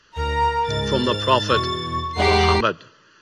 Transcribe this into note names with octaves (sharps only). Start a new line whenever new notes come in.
D2 A#4 A#5
C#2 G#2 G#3 A6
G#2 F6
E2 B2 C#6
E2 G#3 G4 G#4 A#4 F#5 C7